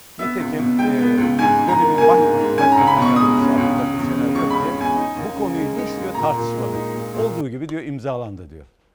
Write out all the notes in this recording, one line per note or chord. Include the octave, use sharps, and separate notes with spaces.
B3 E5
C#2
B2
G#3 G5
B3
C#2
G#2 G#5
G#2
A#5
D#3
A#3 G#5
G#2
G#2
C#4 G#5
A#5
C#2
B5
B2
C#6
G#3 D#6
C#4
C#2
C#4
E2
C#3
G#3 C#6
C#4 B5
E2 G#5
D#4
D#2
C#3
G#3
D#4
D#2
A#2 A#5
A#2
G#3
D#4
A#2
A#2